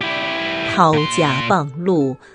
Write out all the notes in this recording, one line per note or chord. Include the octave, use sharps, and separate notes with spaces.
E4 G4
A#2 C6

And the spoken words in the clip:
抛家傍路，